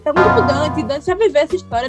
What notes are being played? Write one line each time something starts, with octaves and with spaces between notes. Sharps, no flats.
F#2 B2 F3 B3 F4